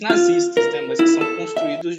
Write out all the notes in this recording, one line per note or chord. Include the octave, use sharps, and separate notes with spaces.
F4
A#4
E4
A4
E5